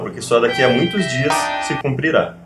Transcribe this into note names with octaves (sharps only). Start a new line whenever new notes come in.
G5 B6 G7
E5 A#6
D4 D#4 G5 D6 D#7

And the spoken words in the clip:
porque só daqui a muitos dias se cumprirá.